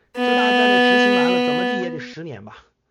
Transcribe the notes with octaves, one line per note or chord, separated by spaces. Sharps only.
B3